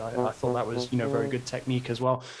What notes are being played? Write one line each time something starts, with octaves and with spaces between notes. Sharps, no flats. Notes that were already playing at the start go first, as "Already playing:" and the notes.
B2
B2
B2
C#3